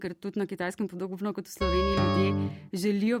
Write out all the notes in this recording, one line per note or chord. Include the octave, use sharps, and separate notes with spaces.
C#2 C#5
G2 D3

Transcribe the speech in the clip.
ker tudi na kitajskem podobno kot v Sloveniji ljudje želijo